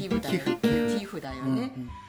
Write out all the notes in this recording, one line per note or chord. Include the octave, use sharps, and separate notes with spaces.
G3 A#3
D4 F4
D4 F4
A#3 D4